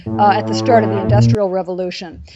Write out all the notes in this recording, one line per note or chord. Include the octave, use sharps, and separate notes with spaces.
A2
A#2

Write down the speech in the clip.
uh, at the start of the Industrial Revolution.